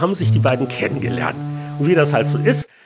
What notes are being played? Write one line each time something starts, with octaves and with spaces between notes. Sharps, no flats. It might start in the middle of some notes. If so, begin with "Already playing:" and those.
A2
B2
B2
D3
D3
D3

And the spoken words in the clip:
haben sich die beiden kennengelernt. Und wie das halt so ist.